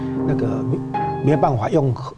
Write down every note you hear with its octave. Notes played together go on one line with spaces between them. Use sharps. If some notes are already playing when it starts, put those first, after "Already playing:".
Already playing: F2 C3 D#3
F2 C3 D#3
F2 C3 D#3 G#5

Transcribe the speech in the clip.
那个没没办法用。